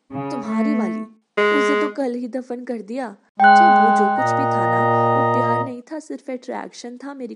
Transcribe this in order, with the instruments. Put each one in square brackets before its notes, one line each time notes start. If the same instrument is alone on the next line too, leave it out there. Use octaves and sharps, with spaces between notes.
[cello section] C#3
A3
[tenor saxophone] G#3
[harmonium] G#3 [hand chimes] G5 F#6
[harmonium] A#2 D#5 A#5